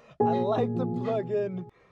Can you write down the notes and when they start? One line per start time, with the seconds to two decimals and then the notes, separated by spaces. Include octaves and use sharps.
0.20 A#2 G#4 G#5
0.38 A#2
0.56 A#2
0.74 F3
0.92 B2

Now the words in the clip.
I like to plug in